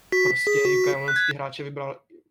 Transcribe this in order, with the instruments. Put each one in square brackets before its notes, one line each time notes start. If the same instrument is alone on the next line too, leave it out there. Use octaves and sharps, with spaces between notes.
[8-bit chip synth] F#4 [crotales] B6
[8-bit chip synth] G#4
F#4
[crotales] F#6
G#6